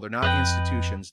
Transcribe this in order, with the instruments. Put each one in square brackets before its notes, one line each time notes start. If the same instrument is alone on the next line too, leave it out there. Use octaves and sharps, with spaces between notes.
[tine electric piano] F2 [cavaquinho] B4 D#5 G5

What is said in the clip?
They're not institutions.